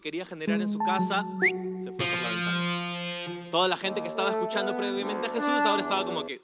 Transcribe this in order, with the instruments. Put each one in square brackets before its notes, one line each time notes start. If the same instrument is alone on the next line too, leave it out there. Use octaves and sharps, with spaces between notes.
[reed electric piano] G#3
A5
F#3
F#4
[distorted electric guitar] F3
[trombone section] D#2
A3
B3
D2
D4
E2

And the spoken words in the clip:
quería generar en su casa, se fue por la ventana. Toda la gente que estaba escuchando previamente a Jesús ahora estaba como que,